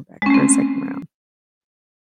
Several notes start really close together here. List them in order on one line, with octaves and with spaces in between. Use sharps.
G#3 C#4 A3 C4